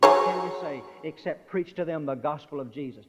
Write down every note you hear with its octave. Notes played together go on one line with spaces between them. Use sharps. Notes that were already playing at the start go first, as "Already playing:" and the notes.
F#3 G#4 C#5